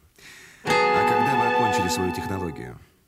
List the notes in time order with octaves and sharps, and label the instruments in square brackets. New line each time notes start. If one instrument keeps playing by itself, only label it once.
[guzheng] F#3 G#4 [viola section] B3 A5